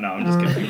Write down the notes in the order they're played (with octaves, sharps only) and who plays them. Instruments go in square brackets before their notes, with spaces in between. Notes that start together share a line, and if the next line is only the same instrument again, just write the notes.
[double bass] F3